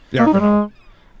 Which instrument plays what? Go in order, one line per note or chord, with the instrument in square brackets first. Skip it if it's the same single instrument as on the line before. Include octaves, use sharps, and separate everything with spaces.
[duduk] A#3
D#4
G3
G#3